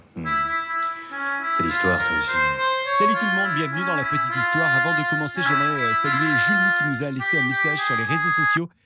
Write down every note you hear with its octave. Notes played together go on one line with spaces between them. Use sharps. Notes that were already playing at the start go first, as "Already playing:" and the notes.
E4
E4
E4
C#4
E4
F4
A#4
C5
C5
C#5
F4
E4
C#4
E4
F4
C#4
E4
E4
F4
E4
F4
G4
G4
G#4
G#4